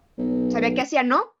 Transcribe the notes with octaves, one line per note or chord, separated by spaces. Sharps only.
B1